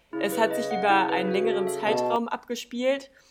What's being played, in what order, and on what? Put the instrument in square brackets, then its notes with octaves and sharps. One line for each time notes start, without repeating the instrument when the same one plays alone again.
[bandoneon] C#3 [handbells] E4
[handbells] B4
D#5
F#5
E4
B4
F#4
A4
E5
[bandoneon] B2 [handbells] A5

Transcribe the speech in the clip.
es hat sich über einen längeren Zeitraum abgespielt.